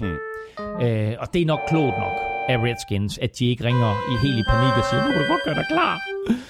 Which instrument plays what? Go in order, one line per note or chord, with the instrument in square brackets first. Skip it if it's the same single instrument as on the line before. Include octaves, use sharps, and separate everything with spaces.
[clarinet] A4
[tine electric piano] G#3 D#5
[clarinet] F3
[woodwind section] F#2 A#2 D3 [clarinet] G5
[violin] B4 [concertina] C5
[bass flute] G3 [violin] G6
[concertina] C4 C5 [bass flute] C#5
[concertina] B4
G5
[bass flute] G4